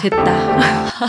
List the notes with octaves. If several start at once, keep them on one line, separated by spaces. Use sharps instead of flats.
A4
F2 D3 A3 G4
F2 D3 A3 G4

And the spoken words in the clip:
됐다.